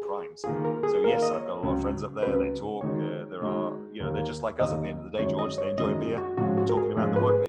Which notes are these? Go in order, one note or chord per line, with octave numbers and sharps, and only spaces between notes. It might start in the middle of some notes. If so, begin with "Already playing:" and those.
Already playing: G#4
D#3 A#3 F4 G#4
A#4
G#4
D#3 A#3 F4 A#4
D#5
C#5
C#2 C#3 F#3
C#2 C#3 F#3 B4
D#3 G#3 D#4 F#4 C#5
D#3 G#3 D#4 F#4
D#2 D#3 A#3
D#2 D#3 A#3 D#5
F#2 D#3 G#3 C#5
D#5
C#5
F#2 D#3 G#3 D#5
F#4
G#2 F3 G#3 C#4 F#4
F#4
A#4
G#4
G#2 F3 G#3 C#4 G#4
B4
G#4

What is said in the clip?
crimes. So yes, I've got a lot of friends up there. They talk. Uh, there are, you know, they're just like us at the end of the day, George. They enjoy a beer and talking about the work they